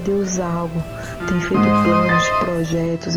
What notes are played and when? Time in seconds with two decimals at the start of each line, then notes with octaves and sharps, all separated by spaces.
1.20 F3
1.54 G#2 C5 D#5
2.09 A6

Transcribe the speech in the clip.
Deus algo, tem feito planos, projetos,